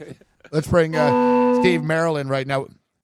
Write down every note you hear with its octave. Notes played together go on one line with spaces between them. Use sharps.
B3 B4 A5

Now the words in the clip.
let's bring uh, Steve Maryland right now.